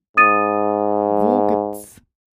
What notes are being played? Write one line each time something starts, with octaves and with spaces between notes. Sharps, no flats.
G#2 D#6 A6 D#7